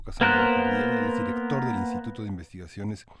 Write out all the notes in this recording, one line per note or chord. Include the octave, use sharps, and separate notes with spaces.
A#3 B3 A#4 C5 F#6